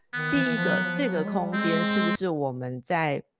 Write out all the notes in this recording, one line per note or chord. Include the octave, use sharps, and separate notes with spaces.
D#3 B3
E3
E3
F3
F#3
F3
F#3
G#3
G3
G#3 C4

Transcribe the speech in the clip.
第一个，这个空间是不是我们在